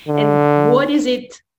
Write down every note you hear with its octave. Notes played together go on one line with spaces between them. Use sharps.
D3